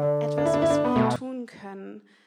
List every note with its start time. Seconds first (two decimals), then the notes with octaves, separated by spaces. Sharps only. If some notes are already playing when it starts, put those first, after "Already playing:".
Already playing: D3
0.38 D4
0.45 E4
0.54 D4
0.62 E4
0.70 D4
0.84 B3
0.96 B2 A3